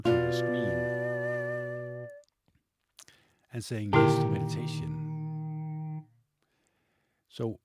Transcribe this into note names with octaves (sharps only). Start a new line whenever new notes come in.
B2 F4 D5
A#2 D3 D#3 E4 G4 A#4